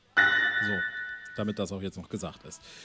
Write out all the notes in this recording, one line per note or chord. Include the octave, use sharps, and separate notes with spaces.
F#6 A6 A#6